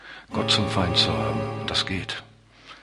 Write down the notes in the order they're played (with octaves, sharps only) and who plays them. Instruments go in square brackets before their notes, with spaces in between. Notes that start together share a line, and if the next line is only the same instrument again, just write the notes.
[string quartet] D2 A2 C#3 G4 C#5